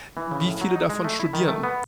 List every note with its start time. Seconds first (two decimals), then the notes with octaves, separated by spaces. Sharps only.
0.17 E3
0.31 C#3
0.46 A2
0.61 F#3
0.75 D#4
0.90 G#3
1.04 A3
1.20 E4
1.33 D#3
1.48 A3
1.63 B3